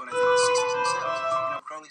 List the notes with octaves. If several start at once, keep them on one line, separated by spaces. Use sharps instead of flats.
B4 E6
C6
D6
C6
A5
C5 B5
D6
C6
E5 D6
D6
C6